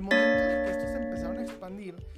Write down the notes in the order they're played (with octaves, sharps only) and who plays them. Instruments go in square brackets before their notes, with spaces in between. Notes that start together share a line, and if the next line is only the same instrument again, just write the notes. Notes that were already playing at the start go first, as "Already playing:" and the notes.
[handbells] A#3 D4 C#5 A6 B6